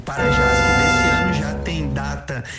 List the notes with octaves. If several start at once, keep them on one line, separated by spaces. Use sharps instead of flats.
F#1 C2 B3 F5 A5
C#2